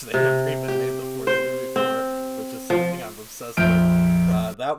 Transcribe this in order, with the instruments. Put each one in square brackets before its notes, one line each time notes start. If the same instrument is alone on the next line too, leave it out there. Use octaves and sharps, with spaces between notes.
[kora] C3
G4
C5
C4
F3
[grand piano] A#1 F2 E5 F6 G6 D7